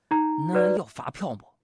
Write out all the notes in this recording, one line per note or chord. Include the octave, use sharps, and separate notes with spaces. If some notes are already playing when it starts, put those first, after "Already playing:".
D#4 A#5
F#4 B4 D5